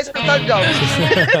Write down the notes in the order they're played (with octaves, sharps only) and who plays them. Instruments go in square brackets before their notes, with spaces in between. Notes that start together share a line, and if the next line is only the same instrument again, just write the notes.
[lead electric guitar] A#3
[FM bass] D#3 [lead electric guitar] G#3
[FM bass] C#3
G#2
[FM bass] A#2 [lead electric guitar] F#3
[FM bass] C#3 [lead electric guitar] G#3
[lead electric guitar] A#3
[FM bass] G#2 [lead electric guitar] C#4
[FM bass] G#2 [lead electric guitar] C#4
[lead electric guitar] D#4